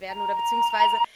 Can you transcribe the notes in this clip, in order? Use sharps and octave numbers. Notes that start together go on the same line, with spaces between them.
A#5